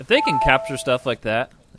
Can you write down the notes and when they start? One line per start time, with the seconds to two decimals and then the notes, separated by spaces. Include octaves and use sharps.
0.16 A5
0.24 E6
0.33 A5
0.42 E5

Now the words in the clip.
If they can capture stuff like that,